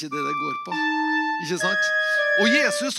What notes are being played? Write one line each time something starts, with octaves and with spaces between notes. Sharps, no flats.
D6
D#4 A5
D#5 G#6
D5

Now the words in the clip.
ikke det det går på. Ikke sant? Og Jesus